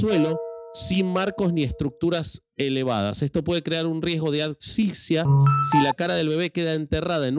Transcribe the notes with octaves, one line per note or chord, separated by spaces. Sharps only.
A#4 E5
C#3
E6
A5